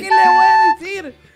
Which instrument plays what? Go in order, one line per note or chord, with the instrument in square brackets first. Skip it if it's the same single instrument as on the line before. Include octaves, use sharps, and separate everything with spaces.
[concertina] A5